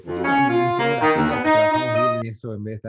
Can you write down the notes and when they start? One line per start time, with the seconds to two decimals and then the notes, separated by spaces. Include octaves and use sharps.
0.06 F2
0.23 C#4
0.49 F4
0.78 A#3
0.99 D#3
1.15 D#2
1.29 B3
1.44 D#4
1.71 D#4
1.94 D#5